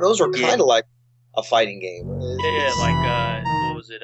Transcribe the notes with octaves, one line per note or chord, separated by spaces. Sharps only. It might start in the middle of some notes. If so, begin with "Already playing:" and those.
D#3 F#4
F#1
B5
F1 E3
D#3 A#5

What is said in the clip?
Those were kind of Yeah. like a fighting game. It's- Yeah, yeah, it's- like uh, what was it?